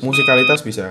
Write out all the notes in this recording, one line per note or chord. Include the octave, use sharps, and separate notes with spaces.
D#6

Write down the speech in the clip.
sih. Musikalitas bisa.